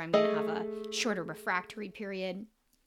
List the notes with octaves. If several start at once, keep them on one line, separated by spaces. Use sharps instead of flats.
A3 G#4 D#5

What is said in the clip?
I'm going to have a shorter refractory period.